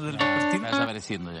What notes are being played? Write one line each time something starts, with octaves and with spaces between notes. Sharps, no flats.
D4 C#5
C#4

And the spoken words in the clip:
Del Ya, vespertino. Está desapareciendo ya.